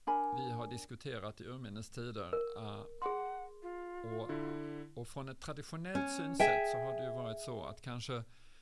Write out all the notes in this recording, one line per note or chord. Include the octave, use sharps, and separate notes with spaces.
D4 A#4 G#5 B5
A#4
G#4 F#5 C6
F4
D3 E4
C#4
G#4 E5 G5